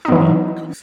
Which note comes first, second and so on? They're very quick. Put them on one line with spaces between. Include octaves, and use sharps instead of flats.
D#4 B3 E3 F#3